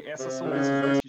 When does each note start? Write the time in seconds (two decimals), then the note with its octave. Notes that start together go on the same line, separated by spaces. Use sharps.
0.19 C3
0.45 D#3
0.51 C#3
0.82 C#3